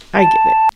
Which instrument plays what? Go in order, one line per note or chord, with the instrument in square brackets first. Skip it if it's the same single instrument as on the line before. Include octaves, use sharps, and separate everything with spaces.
[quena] A5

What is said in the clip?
I get it.